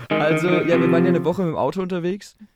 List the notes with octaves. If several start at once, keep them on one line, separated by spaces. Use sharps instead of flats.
D#3 G#3
D#3
F3
D#3
C3 F3